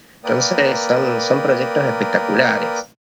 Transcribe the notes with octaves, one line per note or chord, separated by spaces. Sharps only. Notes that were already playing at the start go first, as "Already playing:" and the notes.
A#3 A#4 B4 D5 G5 D#6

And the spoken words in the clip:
Entonces son, son proyectos espectaculares.